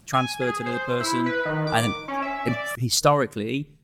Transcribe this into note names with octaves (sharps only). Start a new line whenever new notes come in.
G#5
G#4
C5
E4
B4
D#3
D6
C#4
E5
D5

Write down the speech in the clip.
transferred to another person, and historically